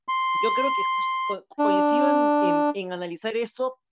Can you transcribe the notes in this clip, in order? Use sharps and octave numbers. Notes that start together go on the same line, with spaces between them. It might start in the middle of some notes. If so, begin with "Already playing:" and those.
C6
D4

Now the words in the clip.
yo creo que coincido en, en, analizar esto